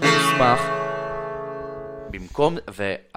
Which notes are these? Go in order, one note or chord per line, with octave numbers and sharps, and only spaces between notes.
C#3 E3 A3